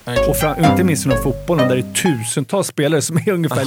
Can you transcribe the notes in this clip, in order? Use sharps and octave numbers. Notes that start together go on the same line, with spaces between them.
G#1 C#5
G5
G2 G3 C4 F5
G1 C#5
G2 G3 C4 D#5
G#5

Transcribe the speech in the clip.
Verkligen. och, fram, och inte minst inom fotbollen där det är tusentals spelare som är ungefär